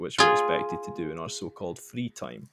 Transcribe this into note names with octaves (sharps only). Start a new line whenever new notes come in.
F4 G#4